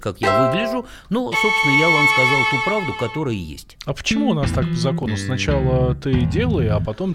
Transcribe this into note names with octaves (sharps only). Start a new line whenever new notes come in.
G4 C5 E5
A4 C#6
A3
A1 E2 G#2 E3
E3 F3
G2
C#2 C#3 E3
G#1 E2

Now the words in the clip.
как я выгляжу, но, собственно, я вам сказал ту правду, которая есть. А почему у нас так по закону? Сначала ты делай, а потом